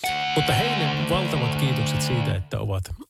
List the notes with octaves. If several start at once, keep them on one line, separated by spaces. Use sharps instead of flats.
D2 F#5